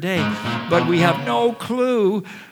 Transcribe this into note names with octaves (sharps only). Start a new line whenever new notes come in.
G#2
A#2
B2
C#3